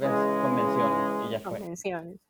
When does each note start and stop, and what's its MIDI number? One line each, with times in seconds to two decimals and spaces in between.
0.04 1.43 49
0.04 1.43 52
0.04 1.43 56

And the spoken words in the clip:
que es convenciones y ya fue. convenciones.